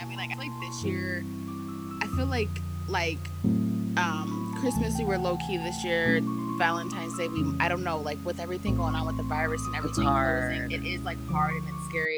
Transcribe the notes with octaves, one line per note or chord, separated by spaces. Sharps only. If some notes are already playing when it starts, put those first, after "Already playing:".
Already playing: B2 A#3 E4 G#5 A5
C6
C6
C#6
G2 E3 G3 C4 E4
D6
E6
E6
F2 D3 F3 D#6
A2 F#3 A3 C4 E4
C#6
B5
A5
G#5
D2 C3 E3 A3 A5
G5
F#5
G#5
A5
G#5
B2 F#3 A3 C#4 E4 D6
C#6
C6
C#6
D6
D#6
E6
F2 C#3 E3 G#3 C#4 D#6
A#1 A2 E3 A3 C4 C#6
C6
C#6
D6
D#6
D#6
E6
C#2 B2 G#3 C#4 E4 D#6
D2 D3 F3 D6
C#6
C#6